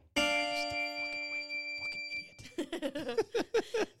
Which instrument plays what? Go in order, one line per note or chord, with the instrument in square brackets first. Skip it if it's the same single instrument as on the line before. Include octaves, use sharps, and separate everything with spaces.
[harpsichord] D4 F5 [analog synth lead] D7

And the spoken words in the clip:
Why are you still fucking awake? You fucking idiot.